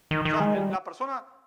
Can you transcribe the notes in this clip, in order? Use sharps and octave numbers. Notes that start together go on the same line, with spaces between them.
D#3
D#3
G#3
G3